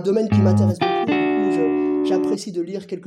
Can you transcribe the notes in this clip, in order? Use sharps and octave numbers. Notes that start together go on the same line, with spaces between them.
G#2
F4 G4
D4 F#4